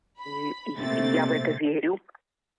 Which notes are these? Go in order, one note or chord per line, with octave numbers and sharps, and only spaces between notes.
B5
A#1 C3 A3 A#3 A6